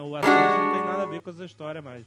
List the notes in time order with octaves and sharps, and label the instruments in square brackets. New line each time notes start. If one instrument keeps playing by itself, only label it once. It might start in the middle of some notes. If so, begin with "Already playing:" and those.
[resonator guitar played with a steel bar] G3 G#3 D4 F#4